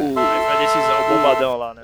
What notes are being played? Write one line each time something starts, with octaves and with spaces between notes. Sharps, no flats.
A4 E5 C6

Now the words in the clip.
o- Aí foi a decisão, o bombadão lá, né?